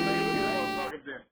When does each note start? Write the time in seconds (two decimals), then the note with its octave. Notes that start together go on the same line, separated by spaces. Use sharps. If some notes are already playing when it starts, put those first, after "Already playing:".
Already playing: E3 G#3 C#4 F4 G4
0.33 A#2 F#3 A3 D4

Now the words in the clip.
He's gonna get a bargain bin.